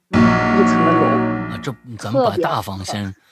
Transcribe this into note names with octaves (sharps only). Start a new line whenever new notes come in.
A#1 F#3 D#4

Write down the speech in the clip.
一一层的楼啊。这咱们把大方先